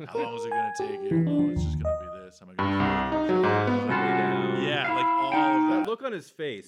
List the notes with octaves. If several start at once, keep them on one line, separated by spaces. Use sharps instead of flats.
A#4
G#5
G4
E3
D4
F3
D#2
D#5
G2
C2
D#4
F#3
G#2
B3
C3 G3 C#4 F4 F#4 A4
E4 F5
D#4 G5